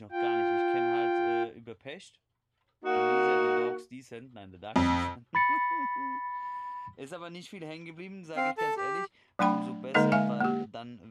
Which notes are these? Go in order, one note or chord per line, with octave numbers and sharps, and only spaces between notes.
F4 G5
A#3 D#4 F#4
F2
B5 A6 C#7
C4 F5
A4 A5
G4
F#3 A3 D4 G5 B5
D3 G#3 A#3 D#4 A4 D#5
G#3 E5 F5 G#5
A#3 G4